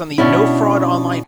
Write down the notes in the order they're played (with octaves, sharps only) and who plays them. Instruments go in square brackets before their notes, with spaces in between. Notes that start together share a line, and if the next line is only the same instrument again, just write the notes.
[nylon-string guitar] B2 C#4 D4 E4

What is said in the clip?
on the No Fraud Online